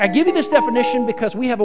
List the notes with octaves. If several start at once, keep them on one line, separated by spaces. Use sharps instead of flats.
D#4 F5
G#4 G5
D#4 A#5
B4 G#5